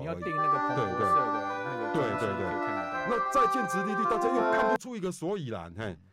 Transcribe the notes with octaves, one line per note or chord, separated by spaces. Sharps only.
D5
G4
D4
G5
D5
G4
D4
G5
B4
F4
D4
E5
B4
F4
D4
E5
G5
C5
G4
G4
G5
C5
G4
G4
F4
C4
A3
C5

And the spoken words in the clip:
你要定那个彭博社的那个对对对，可以看得到。那债券殖利率大家又看不出一个所以然，嘿，